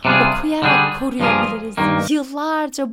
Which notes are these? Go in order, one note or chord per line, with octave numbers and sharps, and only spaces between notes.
C3 G3 D4 F4 G#4
D3 G3 D4 G#4
G2 F3 A#3 F4 G#4
G2 D#3 A#3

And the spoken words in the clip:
okuyarak koruyabiliriz. Yıllarca